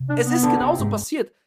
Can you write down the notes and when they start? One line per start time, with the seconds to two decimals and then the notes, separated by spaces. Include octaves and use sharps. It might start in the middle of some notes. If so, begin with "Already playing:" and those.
Already playing: C3
0.09 D4
0.26 B3
0.43 D3
0.60 C3
0.79 G#2